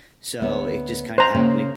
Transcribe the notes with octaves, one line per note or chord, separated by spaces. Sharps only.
D2 B3 C#5
C5 A#5
C#3 A#3 C#4